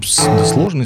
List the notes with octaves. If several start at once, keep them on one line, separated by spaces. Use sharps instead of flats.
A2 D3 E3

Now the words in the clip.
да сложный,